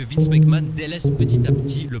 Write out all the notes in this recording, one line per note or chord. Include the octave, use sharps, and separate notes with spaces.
D#3
C#3
A#2
B2
C#3